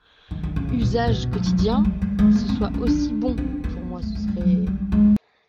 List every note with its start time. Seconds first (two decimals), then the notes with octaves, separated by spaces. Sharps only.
0.31 D#3
0.43 D3
0.56 C#3
0.69 C3
0.82 B2
1.07 B2
1.33 F3
1.46 F3
1.59 G3
1.72 G#3
1.85 G3
2.02 G3
2.19 G#3
2.35 A#3
2.49 C4
2.61 C4
2.74 C#4
2.87 D4
3.28 C#4
3.38 C4
3.64 B3
4.02 A3
4.15 G#3
4.28 G3
4.41 F#3
4.67 G3
4.92 G#3